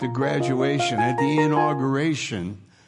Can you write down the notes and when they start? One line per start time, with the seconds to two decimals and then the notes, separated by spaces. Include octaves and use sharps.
0.01 F4 A#5
0.21 A#4 G#5
0.40 F4 D#5
0.60 F4 D#5
0.79 F4 F5
0.98 F4 G#5
1.18 A#4 A#5
1.38 A#4 A#5
1.56 F4 G#5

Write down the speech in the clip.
the graduation, at the inauguration?